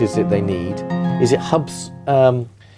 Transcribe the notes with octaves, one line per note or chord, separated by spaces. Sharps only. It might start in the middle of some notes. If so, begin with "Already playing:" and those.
Already playing: G#3 C4 C6
F3
C3
C4
G#3
F3 A#5
G#5
C3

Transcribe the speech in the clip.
is it they need? Is it hubs um,